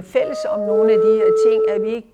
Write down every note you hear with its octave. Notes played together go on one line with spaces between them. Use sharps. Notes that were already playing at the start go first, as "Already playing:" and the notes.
D#5
A4